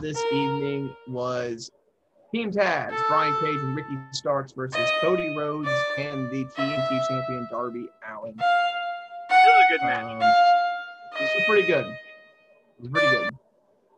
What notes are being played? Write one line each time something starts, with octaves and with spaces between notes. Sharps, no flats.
A#4
A4
D#5
D5
E5
F5
F#5
F5
D#5
D5